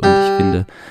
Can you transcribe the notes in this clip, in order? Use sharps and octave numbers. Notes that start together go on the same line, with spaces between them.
G3